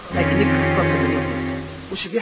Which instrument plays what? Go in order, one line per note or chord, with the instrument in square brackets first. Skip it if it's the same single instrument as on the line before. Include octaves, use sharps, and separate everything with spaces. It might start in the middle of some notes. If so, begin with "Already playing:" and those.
[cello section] F2 D#3 C4 C#4 F4 G4